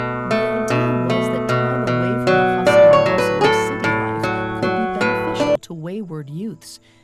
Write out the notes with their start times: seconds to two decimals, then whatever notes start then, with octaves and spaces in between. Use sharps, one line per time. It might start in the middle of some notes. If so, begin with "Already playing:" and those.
Already playing: B2 A3
0.31 A3
0.70 B2
1.10 A3
1.49 B2
1.87 B2
2.27 F#3
2.67 A2 D5
2.93 C#5
3.06 F#3
3.18 B4
3.41 G#4
3.44 A2 A4
3.84 A2
4.23 F#3
4.63 F#3
5.01 A2 B4
5.40 D4